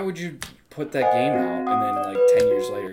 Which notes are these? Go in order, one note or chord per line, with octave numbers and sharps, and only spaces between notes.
A#4 C5 D#5 F#5 G#5
C4 F#4 F5
F#5 D#6
D5
B4
F#4